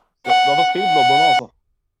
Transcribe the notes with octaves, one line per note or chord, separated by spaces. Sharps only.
F#5
F#5